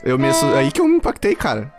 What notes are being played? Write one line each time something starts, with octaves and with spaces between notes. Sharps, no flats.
E4